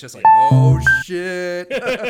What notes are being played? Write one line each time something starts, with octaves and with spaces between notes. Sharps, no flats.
A5
C3
D2
G6